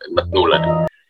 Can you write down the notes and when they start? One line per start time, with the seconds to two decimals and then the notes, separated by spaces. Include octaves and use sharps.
0.16 F2
0.33 D5
0.53 E3 D#5 E5 A#5
0.66 F4 D#5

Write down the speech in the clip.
נתנו להם.